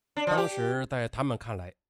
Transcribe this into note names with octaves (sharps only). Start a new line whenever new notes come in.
D4
F3
G4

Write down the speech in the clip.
当时在他们看来，